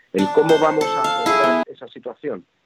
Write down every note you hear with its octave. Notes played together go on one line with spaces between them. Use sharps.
D4
C5
A4
F5
E4 G#4
B3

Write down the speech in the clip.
¿El cómo vamos a afrontar esa situación?